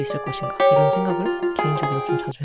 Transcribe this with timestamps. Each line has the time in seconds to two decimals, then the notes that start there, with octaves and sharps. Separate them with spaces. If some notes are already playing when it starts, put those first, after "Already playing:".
Already playing: G#4
0.10 D5
0.26 G4
0.43 D5
0.60 G4 C#5
0.76 A#4
0.93 A#4
1.09 F4
1.25 F4
1.42 F4
1.59 G#4 G5
1.76 C5
1.83 G#4
1.92 G5
2.09 F4